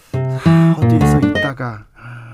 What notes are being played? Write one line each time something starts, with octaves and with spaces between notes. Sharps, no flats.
C3
E3
A#2
D2
D4
D#5